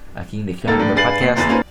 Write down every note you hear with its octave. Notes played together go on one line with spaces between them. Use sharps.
C#2 A#3 D#4 A4 A6
A2 D4
G2 G#4 B4 A6 C7 F#7
A#1 C7
F#1 E2 E3 B4 A6
A#3 C#4 D#4 F4 B4 C5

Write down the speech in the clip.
aquí en The Young Gamer Podcast,